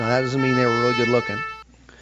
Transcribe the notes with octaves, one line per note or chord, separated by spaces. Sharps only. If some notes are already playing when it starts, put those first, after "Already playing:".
Already playing: A4
A4
A4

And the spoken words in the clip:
Now, that doesn't mean they were really good looking.